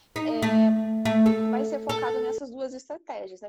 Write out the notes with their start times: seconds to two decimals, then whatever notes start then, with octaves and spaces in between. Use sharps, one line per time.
0.16 D#4
0.42 A3
1.05 A3
1.26 A4
1.89 A4